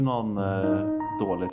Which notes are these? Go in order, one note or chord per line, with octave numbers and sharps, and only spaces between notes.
G#2
D#4
A#5